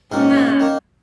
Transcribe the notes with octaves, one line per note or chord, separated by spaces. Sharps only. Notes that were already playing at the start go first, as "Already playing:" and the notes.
A#1 G#2 D#3 A#3 C#4
D#3 A#3